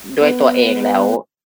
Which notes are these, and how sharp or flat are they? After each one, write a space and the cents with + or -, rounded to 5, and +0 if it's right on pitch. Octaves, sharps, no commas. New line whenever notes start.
B3 +10